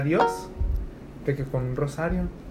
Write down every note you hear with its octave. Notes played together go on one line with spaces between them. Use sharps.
F#3 A#4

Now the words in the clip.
Dios, de que con un rosario